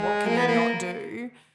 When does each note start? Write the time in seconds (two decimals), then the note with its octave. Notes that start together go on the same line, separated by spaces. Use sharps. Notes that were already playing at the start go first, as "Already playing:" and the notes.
Already playing: G#3
0.26 A#3
0.37 B3
0.48 A#3